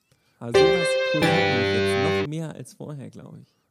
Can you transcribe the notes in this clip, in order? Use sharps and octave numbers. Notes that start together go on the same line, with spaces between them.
G4 C5 D5
E3 D4 G4 A6